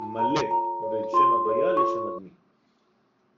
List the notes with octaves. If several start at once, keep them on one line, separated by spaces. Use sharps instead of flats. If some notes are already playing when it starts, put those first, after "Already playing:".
Already playing: F4 A5
A4 C#5 A#5
F4 A#5
A4 C#5
F4 C6
A4 C#5
F4 C#6